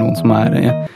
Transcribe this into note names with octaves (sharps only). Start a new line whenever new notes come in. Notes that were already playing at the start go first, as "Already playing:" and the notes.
Already playing: E5
E2
E5
A#3
D#3 D#5